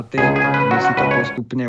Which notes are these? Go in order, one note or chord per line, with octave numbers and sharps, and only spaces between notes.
C#2 G#4
G#4
C#3
B4
F#3 F#4
F#4
C#2 B4
C#5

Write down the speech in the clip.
tej, my si to postupne